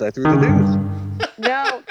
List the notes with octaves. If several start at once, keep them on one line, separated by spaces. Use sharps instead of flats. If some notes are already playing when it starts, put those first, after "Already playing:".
D#3
C#3
D3
G2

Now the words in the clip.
I threw the deuce. No.